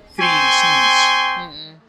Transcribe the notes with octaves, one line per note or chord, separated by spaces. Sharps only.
C4 G5 G#5 C6 C#6